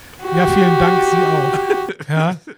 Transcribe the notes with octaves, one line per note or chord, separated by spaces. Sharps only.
F#4 G4